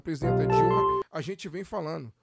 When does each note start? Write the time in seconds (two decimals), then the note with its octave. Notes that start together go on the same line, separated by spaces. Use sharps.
0.22 B1 F4 G4 F5
0.50 A4 A5
0.71 C6